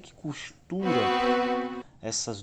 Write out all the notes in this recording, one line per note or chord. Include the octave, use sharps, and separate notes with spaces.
B3 C4 F#4 B4